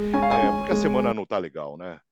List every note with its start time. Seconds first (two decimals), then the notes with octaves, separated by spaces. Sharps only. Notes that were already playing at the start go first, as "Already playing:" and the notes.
Already playing: G#3
0.14 C#4 G#5
0.22 F5
0.31 G#5
0.43 C#4
0.71 G#3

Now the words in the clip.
Tá É, porque a semana não tá legal, né?